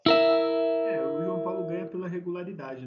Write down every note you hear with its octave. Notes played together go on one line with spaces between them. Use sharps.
E4 A#4 E5